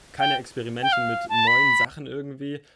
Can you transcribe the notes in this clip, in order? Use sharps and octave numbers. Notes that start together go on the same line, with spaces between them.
G5
G5
F5
A5
B5